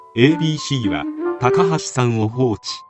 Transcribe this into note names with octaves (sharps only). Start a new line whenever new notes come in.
D4
D4
D#4
D#4
F4
G4